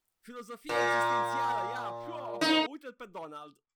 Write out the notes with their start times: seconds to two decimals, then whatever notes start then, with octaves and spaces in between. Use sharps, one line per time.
0.69 A#2
2.41 D#4